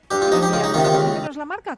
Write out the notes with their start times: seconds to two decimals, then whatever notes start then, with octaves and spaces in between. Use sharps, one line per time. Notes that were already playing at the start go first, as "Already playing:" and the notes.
0.11 G2 G4
0.22 F4
0.32 F3 D#4
0.43 G4
0.53 C#2 F4
0.64 D#4
0.74 C3 D#3 F4
0.85 F4
0.95 C#2